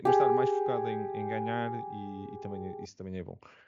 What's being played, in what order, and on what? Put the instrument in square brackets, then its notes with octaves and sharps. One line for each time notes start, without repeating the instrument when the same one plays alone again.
[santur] G4 G#4